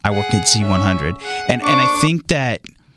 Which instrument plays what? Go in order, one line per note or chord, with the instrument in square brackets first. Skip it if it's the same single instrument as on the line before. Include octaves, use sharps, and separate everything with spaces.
[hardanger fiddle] G#4 F#5
C#4 E5
G#4 F#5
[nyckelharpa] D4 D6 [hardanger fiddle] C5 C#6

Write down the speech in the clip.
I work at Z100, and and I think that